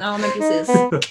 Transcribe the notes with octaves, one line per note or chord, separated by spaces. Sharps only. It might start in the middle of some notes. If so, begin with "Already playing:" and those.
C5
D#4
B3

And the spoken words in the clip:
Ja men precis.